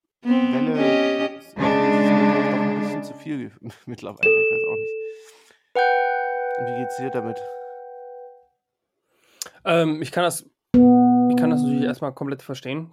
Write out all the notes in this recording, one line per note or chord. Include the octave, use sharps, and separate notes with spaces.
B3 C4
C#4 G4 D#5
C#3 G#3 D4
A4 E7
B4 F#5 G5 G6
B3